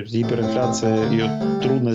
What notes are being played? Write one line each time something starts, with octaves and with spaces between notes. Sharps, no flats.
A1 A3
A2 C4
A1 C4
A2
C4
D2 A#3
D3 A3
D2 G3
D3 A3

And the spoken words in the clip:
гиперинфляция ее трудно